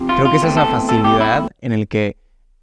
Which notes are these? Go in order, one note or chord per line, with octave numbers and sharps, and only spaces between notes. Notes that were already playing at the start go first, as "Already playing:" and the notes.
Already playing: C3 F3 C4
F4
F4
E2 E3 A3 C4
A4
A4
G4
E4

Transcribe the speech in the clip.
creo que es esa facilidad en el que